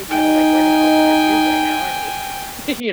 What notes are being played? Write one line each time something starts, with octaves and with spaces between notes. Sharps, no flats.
D#4 G5 G#5